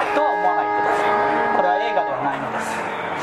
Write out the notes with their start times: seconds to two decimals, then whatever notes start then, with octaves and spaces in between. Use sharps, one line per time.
0.05 D#4 G#4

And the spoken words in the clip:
とは思わないでくださいこれは映画ではないのです。